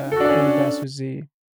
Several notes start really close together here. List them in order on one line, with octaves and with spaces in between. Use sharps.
A4 F#4 D4 D5 C#4